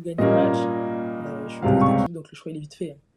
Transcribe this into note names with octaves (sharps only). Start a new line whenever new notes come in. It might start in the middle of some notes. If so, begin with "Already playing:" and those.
A#2 G3 A#3 C#4 D#5
C#2 C3 G3 C4 F5
C#6